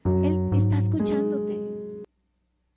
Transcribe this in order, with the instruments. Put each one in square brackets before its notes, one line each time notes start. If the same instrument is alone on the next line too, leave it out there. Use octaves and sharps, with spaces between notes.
[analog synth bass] F#2 [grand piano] F#3
[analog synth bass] G#2
[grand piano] G#3